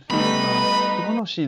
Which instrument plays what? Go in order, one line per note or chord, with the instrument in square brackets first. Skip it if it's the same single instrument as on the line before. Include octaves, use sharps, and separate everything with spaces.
[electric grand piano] G3 A3 B3 [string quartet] D#4 B4 [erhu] D#5 [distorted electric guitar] B5